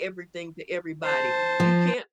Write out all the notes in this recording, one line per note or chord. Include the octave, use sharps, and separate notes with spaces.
C5 A5
F3